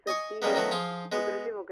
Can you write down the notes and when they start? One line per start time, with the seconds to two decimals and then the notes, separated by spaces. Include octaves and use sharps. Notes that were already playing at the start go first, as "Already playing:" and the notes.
0.07 D#5 G#5 C#6 D#6
0.42 C#3 G3 G#3 A#3 B3
0.55 D#3 F#3 A3 B3
0.71 F3 F4 G#4
1.12 G#3 B3